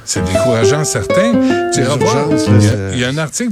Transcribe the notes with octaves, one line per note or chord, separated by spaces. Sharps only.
F#2
E5
G4
C#5
C4
F4
A4
D#4
G#2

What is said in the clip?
c'est décourageant, certain. Tu Les iras voir, urgences, là, il y, a, c'est- il y a un article